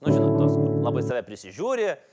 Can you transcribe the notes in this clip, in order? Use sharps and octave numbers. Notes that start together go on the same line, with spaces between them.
A2 D3 F#3 A3 C#4 E4
D3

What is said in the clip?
Na, nu, žinot, tuos, kur labai save prisižiūri.